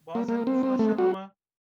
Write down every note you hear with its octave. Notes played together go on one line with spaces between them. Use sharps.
A#3
A#3
C4
C4
A3
F#4